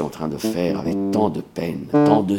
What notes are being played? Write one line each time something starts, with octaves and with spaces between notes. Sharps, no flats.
A2
G2
E2
G2
D3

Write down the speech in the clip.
en train de faire avec tant de peine, tant de